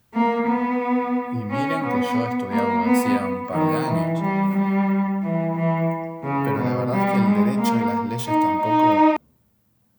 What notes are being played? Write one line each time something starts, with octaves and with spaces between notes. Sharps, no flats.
A#3
B3
C#4
B3
A#3
B3
D#3
E3
G3
G3
E3
E3
C#3
B2
G3
G#3
A#3
D#4
D#4